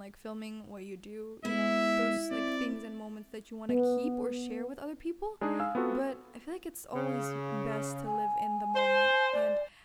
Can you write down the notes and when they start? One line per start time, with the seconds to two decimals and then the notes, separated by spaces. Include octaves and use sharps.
1.45 G#3 B3 E4 E5
2.31 C4 D5
3.69 B3
5.41 G#3 D4 D#4 G#4
5.60 G#4 F5 G#5 E6
5.75 B3 C4 F4 F#4 A4
6.95 C#3
8.06 G#5
8.75 C5
9.32 D5